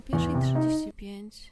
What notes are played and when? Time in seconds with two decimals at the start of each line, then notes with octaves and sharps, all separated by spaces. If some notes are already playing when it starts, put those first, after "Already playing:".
0.13 E2
0.34 C3
0.55 D#4